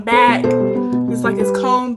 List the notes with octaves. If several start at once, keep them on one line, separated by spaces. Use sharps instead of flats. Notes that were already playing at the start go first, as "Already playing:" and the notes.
B3 A4 C5
B2
B2 A4 C5
G3
B3
B2
B2
G3
G3 B4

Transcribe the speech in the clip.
back. It's like it's combed